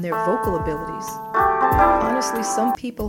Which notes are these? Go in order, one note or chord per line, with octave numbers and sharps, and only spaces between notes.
A3 E5
A3 F#4 G4
C4 G4 A5
G3 E4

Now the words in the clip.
their vocal abilities. Honestly, some people